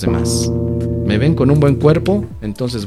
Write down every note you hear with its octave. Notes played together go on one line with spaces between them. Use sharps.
E2 A#2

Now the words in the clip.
demás. Me ven con un buen cuerpo, entonces